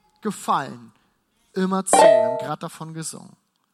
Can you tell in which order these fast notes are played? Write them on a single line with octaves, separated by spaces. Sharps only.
G5 A#4 A5 D#5 E5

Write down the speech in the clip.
gefallen. Immer zu. Wir haben gerade davon gesungen.